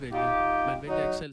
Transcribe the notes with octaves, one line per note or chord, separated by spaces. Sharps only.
D#4 F4 G4
F#3 D#4